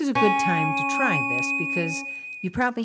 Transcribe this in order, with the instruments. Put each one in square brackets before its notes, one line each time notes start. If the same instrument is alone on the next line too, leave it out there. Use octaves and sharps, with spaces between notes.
[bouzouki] C#4 [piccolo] D#7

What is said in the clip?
is a good time to try this because you probably